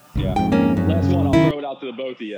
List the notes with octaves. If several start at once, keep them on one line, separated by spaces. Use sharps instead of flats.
G1 C2
F2 G#2 G5
A#3 C#4
F#2
C#3
D#3 E4